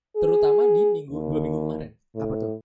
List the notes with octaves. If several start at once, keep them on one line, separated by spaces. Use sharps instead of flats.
G#4
D#2
A2